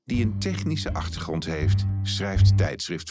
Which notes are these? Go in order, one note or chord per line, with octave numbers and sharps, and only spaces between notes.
G2
E2
G2
G2